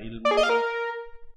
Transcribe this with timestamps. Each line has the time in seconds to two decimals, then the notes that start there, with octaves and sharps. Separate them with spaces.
0.25 D5
0.31 G#4
0.37 D#5
0.43 F5
0.49 A#4